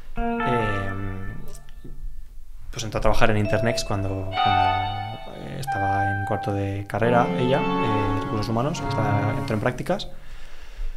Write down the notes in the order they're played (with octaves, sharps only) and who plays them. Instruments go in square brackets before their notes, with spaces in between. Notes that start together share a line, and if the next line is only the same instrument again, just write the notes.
[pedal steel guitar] A#3
A4
D5
[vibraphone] E5
[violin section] F#5 A5 [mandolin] G5 D#6 F6
[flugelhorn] G5
[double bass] F3 C4 [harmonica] A4
[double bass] F#3 C#4
[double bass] A2 C#3 [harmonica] F5 A#5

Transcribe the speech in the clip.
eh, pues entró a trabajar en Internext cuando, cuando eh, estaba en cuarto de carrera, ella, eh, de recursos humanos, estaba, entró en prácticas.